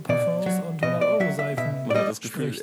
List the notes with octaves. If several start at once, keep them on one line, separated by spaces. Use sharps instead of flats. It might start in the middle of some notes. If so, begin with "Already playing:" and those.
B2 D5
F#3
B2 D#5
D5
F#3 E5
E5
B2 E5
D5
G3 D#5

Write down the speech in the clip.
Parfums und 100 Euro Seifen Man hat das Gefühl, spricht.